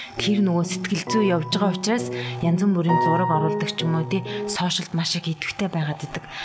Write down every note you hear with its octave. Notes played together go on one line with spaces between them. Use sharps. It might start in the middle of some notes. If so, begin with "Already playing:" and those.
A#2
F#3
B2 B5
F#3
B2
F#3
B2 A#5
G#3
B2
G#3